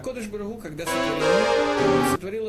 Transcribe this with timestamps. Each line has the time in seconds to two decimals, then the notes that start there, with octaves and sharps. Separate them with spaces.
0.86 C4 E4 B4 C#5
1.20 G#4 A#4 C5 D5 G#5
1.56 D4 G#4
1.77 E2 C3 C#4 G4